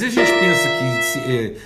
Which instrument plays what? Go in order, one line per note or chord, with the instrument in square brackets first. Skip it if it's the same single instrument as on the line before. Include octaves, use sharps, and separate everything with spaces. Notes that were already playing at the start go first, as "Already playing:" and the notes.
[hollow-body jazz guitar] F4 A#4 D5 [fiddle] E5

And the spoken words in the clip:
vezes a gente pensa que se, é,